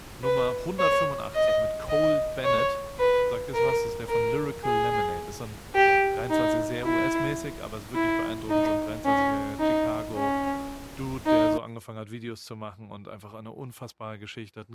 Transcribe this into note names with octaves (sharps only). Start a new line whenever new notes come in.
B4
C#5
D#5
D#5
C#5
B4
A#4
A#4
G#4
G4
D#4
E4
E4
D#4
C#4
D#4
C#4
D#4